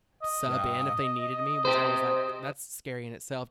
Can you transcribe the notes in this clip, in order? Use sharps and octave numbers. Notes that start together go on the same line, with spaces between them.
D#5
G4 C5